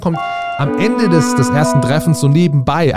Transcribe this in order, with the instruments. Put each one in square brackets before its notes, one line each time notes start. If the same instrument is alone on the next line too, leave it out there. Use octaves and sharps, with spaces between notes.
[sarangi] F5 [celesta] G5 C#6
[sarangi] B3 [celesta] D4 A4 C#5
[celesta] E5 B5